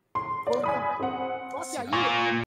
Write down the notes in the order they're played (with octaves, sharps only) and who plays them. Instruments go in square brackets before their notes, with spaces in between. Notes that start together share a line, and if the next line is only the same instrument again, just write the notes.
[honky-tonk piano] C6
D5
G#5 B5 D#6
C4 F#5
[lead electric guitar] A#2 [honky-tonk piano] C#6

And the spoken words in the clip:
Foi um campeonato. Só que aí,